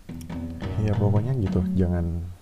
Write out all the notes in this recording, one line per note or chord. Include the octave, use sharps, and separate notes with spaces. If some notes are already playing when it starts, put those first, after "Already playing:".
E2
E2 C4
D1 F#2
G2 A#2
D3
F#3 A3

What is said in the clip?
ya pokoknya gitu. Jangan